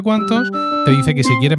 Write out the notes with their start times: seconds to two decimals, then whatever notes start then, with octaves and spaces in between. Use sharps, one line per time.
0.18 G3 E6
0.36 G3 F#6
0.53 D4 E6
0.71 D4
0.89 C4
1.07 B3
1.25 C4 C6